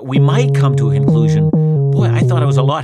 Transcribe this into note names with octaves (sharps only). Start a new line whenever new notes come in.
C#3
D#3
D#3
C#3
A#2
B2
C#3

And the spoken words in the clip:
we might come to a conclusion boy, I thought I was a lot